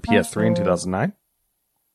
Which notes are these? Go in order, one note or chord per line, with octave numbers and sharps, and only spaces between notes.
A#3
F3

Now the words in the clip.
PS3 in 2009.